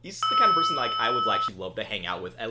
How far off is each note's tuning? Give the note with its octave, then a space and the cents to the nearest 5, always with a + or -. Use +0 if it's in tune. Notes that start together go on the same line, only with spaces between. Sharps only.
E6 -25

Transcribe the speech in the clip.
He's the kind of person like I would actually love to hang out with at